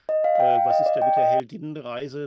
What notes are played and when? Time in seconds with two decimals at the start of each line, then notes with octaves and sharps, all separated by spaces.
0.09 D#5
0.24 F5
0.35 F5
0.40 G5
0.55 F5
0.70 D#5
0.86 D5
1.02 G5
1.17 D#5